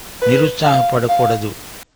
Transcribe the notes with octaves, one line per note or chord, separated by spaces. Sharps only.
B4
F5
F5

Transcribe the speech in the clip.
నిరుత్సాహపడకూడదు.